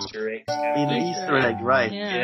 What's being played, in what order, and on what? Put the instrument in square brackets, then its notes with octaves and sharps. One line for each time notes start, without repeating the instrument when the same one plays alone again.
[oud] D4 [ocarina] F#5
[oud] G2